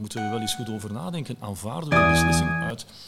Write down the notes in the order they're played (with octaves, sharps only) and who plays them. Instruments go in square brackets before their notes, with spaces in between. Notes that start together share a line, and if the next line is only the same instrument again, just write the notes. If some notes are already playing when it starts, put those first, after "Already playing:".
[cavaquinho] F#5
[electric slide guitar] E2 [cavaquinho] D5 D#6 [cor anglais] G#5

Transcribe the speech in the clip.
moeten we wel eens goed over nadenken. Aanvaarden we een beslissing uit